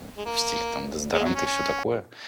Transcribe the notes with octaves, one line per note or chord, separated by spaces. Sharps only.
G#3
A#3
G#3
F#3
C#4
C#4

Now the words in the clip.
в стиле там дезодоранты и все такое.